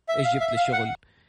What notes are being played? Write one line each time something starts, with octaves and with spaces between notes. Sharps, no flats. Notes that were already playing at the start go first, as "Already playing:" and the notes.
E5
F5
E5
F5
F#5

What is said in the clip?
إيش جبت للشغل؟